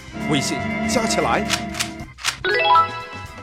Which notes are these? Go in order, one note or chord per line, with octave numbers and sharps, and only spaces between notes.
D2 G3 E4 F5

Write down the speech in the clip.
微信加起来。